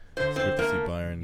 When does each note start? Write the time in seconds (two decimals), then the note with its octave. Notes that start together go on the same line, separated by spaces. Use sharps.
0.17 D3 C5
0.36 C4 C5
0.59 A3 A#3 A#4